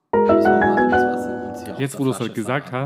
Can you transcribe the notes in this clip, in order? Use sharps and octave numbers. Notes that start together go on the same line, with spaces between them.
G#3 A#4 A#5
E4 E5 E6
G#3 F#5 F#6
E4 G#5 G#6
B3 G#5 G#6
B3 F#5 F#6